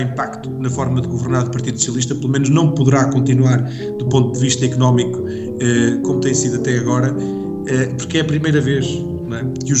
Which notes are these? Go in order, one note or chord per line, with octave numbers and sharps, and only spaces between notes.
A3
C3
F2
F3
F4
A3
E3
D4
C#4
E3
C#3
A3
E4
G#3
B2
B3
D#4
F#3
A2
B3
C#4
F#3
D#3
A3
D4
G3
E3
B3
F2
D3
F2
F3
E2
C3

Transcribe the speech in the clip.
impacto na forma de governar do Partido Socialista, pelo menos não poderá continuar do ponto de vista económico como tem sido até agora, porque é a primeira vez é, que os